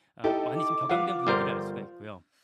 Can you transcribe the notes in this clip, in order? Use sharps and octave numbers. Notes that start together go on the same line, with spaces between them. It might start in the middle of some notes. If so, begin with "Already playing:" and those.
D#4 E4 G4 A4
D6
F3 B4 F5 F#5
G1 G3 F4 A#4 C5